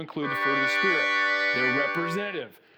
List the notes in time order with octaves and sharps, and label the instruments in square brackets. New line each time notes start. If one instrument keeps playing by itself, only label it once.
[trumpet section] D4 G4 B4 D5 C#6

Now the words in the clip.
include the fruit of the Spirit. They're representative.